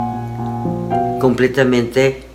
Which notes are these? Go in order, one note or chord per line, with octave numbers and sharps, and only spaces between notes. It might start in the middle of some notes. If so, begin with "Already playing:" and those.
Already playing: A#2 F#5 G#5
A#2
A#2
F3
B2 F5 G5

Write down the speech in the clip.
completamente